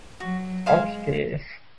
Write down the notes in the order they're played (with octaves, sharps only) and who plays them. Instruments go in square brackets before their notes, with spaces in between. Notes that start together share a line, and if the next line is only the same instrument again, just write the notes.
[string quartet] F#3 [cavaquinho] F#4
[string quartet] G#3 [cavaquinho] C5 F5 G#5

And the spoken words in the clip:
Vamos, que,